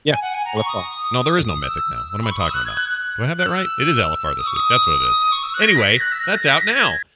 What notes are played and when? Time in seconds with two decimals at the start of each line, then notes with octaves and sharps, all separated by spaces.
0.12 G#5
0.22 F#5
0.34 G#5
0.45 A#5
0.57 C#6
0.68 D#6
1.61 E6
2.23 B5
2.31 C#6
2.39 D#6
2.46 E6
2.54 F#6
2.66 G#6
2.77 F#6
2.88 F#6
3.39 F#6
3.46 E6
4.39 D#6
4.47 C#6
4.55 D#6
5.32 C#6
5.43 E6
5.54 F#6
5.62 G#6
5.66 A#6
5.78 B6
5.89 A#6
6.01 F#6
6.12 E6
6.24 F#6
6.35 A#6
6.47 B6
6.58 A#6
6.70 G#6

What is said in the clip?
Yeah, LFR. No, there is no Mythic now. What am I talking about? Do I have that right? It is LFR this week. That's what it is. Anyway, that's out now.